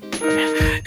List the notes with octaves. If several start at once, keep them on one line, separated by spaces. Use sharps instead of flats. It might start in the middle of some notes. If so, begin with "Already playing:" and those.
D#4 A#4